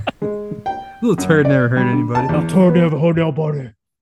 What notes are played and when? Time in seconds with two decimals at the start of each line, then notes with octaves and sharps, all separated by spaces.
0.22 G#3
0.66 G5
1.18 F#2
1.45 D5
1.77 G3
1.92 D3
2.15 A5
2.29 E2
2.69 B3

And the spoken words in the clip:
Little turd never hurt anybody. I told never hold nobody.